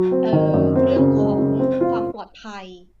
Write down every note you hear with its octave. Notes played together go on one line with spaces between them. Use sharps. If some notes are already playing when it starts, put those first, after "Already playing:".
Already playing: F#3
C4
D#3
F#2
C4
C#3
G#3
C#3
C4
F4